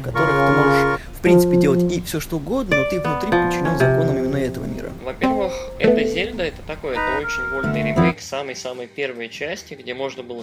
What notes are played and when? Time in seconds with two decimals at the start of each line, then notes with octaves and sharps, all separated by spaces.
0.15 C#3 F4 A#4 C#6
1.27 F3
2.72 D5
3.04 B3
3.32 F3
3.65 C#4
3.80 C3
5.24 C4
5.84 A3 B3
6.95 D#4 B4 A#5
7.23 A#4
7.63 D3 A3
7.96 F3 B3 C4 E4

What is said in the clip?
в которых ты можешь, в принципе, делать и все что угодно, но ты внутри подчинен законам именно этого мира. Во-первых, это Зельда, это такой, это очень вольный ремейк самой-самой первой части, где можно было